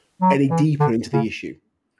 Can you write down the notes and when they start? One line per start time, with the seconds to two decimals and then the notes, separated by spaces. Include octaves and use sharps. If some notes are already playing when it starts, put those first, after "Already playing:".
0.22 F#3
0.50 E3
0.80 D3
1.13 C#3